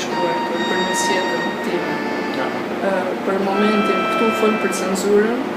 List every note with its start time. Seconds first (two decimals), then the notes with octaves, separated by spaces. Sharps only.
0.11 A#5
0.53 A#5 A#6
1.64 D4 A4
3.52 E5 G5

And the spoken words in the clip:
shkruar, për mesjetën time. Ja. Uh, për momentin, këtu fol për cenzurën,